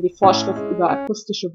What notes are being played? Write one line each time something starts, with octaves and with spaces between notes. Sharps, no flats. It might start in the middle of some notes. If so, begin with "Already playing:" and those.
A2 C#4 E4
G#3
C#4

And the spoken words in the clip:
die Vorschrift über akustische